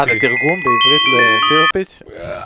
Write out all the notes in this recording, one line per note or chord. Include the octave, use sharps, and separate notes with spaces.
C7
B6
D#7
C7
C#6
G7
D7
A6
D#6
D#6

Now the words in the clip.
אה, זה תרגום בעברית לפיבר פיץ'?